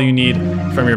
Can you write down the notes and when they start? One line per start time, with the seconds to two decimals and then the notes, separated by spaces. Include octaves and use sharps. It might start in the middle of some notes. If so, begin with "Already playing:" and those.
0.16 F#2 D3 F3 D#5
0.51 F5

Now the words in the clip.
you need from your